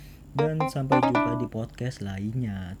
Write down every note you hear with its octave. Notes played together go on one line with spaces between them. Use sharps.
A#3
C4
C4 D4
C#4 D#4
D4 E4